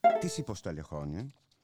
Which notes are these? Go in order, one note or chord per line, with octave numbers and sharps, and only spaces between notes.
F5
E5
A4